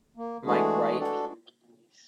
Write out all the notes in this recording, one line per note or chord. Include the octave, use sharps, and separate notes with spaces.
A#3
E3 G#3 A3 D4 F#4 G#4
D4 F#4 A4 D5